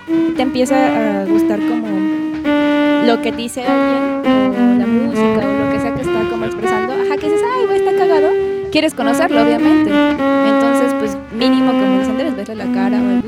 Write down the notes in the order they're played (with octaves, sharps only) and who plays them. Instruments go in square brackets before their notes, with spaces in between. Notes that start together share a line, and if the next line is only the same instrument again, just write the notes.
[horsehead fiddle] E4
D#4
D4
E4
D#4
D#4
D4
C#4
C4
B3
A#3
A3
C#4
F4
F#4
G4
G#4
G4
C#4
D4
D#4
D4
C#4
C4
B3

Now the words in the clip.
te empieza a gustar como lo que dice alguien, o la música, o lo que sea que está como expresando, ajá, que dices, ay, güey, está cagado, quieres conocerlo, obviamente. Entonces, pues mínimo, como dice Andrés, verle la cara o algo.